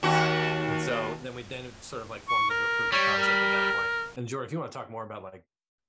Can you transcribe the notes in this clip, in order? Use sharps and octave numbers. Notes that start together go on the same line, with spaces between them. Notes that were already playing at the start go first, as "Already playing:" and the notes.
D#2 F#4
C#6
A#4
G3 C#5
A#4